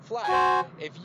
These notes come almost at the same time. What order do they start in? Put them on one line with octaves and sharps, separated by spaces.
G#5 F#4 C5